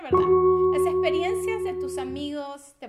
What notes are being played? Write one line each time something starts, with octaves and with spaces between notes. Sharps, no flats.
E2 F#4 C#6